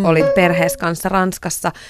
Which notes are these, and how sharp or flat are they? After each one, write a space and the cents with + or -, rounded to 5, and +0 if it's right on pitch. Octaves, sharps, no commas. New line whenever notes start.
C4 +0 C#5 +0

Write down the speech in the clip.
mm. olit perheessä kanssa Ranskassa